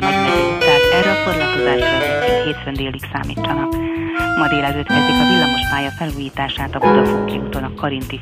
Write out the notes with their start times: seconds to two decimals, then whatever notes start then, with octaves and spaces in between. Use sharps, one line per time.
0.02 G3
0.27 F3
0.61 B4
1.02 D#4
1.27 D#4
1.40 F#4
1.57 B2
1.81 E4
2.00 D3
2.21 B3
3.37 E4
4.15 F5
4.89 B3 F#5 G5
6.81 G#3 F#4 A#4 B4 G#5 A5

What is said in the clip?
Nagymező utcát, erre a korlátozásra egyébként hétfőn délig számítsanak. Ma délelőtt kezdik a villamospálya felújítását a Budafoki úton a Karinti